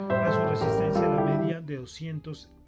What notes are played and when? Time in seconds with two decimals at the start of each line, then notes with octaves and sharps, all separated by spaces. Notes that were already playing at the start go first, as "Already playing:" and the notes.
Already playing: G3
0.10 A2 C5 E5
0.26 A2 A4 C5
0.44 A2
0.61 A1 G4 A#4
0.78 G3
0.95 G3 F4 A4
1.12 D3
1.18 E4 G4
1.34 G4